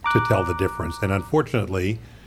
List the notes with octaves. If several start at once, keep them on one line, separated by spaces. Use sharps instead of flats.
A#5 D6 F#6